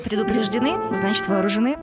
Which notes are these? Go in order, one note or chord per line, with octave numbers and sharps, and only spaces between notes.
A#1 A2 F3 G4
A4
G4
E4